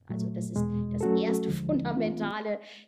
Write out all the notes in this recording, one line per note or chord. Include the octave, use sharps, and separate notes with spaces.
A#2 F#3 A3
E2 B2 G#3
F#3 A3 C#4 F#4 A4
D#2 D3 F3 G#3
E3 A3 C4 F4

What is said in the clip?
Also das ist das erste fundamentale